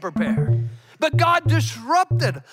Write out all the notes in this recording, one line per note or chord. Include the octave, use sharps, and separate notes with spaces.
A3
A3
D3
A#2
A#2
A2
A#2
C3